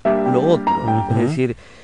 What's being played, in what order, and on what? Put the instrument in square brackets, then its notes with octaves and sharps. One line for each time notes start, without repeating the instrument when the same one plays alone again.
[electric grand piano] G3 A#3 D4 G4 [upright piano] E5
[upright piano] G5
A#5
G5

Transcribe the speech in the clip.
lo otro? Es decir,